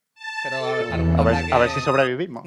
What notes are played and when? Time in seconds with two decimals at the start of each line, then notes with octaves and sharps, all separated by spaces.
0.15 A5
0.58 A4
0.88 E2
1.20 A5
1.53 D#6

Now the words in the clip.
Pero a, alguna a, ver, a ver si sobrevivimos.